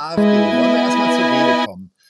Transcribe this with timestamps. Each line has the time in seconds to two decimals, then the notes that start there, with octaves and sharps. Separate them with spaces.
0.17 G#3 E4 B4 D#5 G#5
0.53 B3